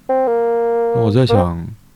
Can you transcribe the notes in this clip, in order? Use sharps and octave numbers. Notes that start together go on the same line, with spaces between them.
C4
A#3
A#3
C4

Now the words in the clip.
那我在想，